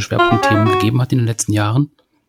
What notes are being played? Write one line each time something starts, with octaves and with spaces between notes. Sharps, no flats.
F4
G4
C#4
E4
F#4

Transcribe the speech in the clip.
Schwerpunktthemen gegeben hat in den letzten Jahren?